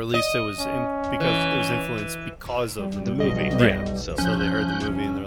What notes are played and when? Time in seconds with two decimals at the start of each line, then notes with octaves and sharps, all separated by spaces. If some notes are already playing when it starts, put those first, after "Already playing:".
0.14 D#5
0.59 C#4
1.20 E3
2.79 G3
3.20 B1 B2 D#5
4.18 F3 C#4 F#6 G6